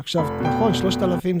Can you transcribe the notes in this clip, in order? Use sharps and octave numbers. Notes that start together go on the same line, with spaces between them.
F1 B5
B2 G5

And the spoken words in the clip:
עכשיו, נכון, 3,000